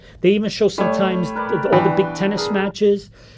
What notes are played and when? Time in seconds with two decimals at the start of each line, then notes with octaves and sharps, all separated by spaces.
0.78 G3 A3 C#5
1.35 A#4 B4 D5
1.73 E3 B3 D4 G5 C#6
2.37 G#4 A#4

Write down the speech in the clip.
They even show sometimes the, all the big tennis matches.